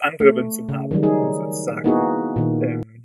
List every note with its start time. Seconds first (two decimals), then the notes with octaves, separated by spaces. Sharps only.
0.20 A3
0.69 C#3
0.91 D#3 F#3 G3
1.03 D#4 G#4
1.84 A#3 B3 D#4 E4 F#4 G#4
2.36 A#2 D#3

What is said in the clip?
Andribbeln zu haben und sozusagen ähm,